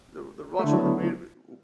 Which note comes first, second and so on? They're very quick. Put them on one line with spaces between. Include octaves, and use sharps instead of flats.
A3 D3 E4 F#3 B3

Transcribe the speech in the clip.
the, the Rosh, one of the great,